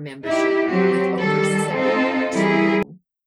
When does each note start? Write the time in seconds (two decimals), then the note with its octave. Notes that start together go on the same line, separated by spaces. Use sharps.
0.24 D#4 E4 G4
0.69 F#3 C4 F#4 G4
1.21 D#3 G3 A4
1.76 C4 D#4 F4 A4
2.32 E3 G3 E4 G#4 A#4